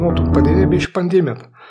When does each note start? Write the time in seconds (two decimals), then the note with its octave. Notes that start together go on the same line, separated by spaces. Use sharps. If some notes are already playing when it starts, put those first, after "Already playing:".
Already playing: F#1
0.10 E2
0.33 D3
0.55 F#1